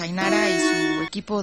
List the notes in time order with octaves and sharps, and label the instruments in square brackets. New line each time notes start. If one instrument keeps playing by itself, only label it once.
[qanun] E4 [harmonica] F#4
[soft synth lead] D#4 [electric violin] C#6 A6